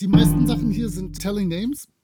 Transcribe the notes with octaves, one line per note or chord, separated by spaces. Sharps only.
F1 D#3 F3 D4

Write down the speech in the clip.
Die meisten Sachen hier sind Telling Names.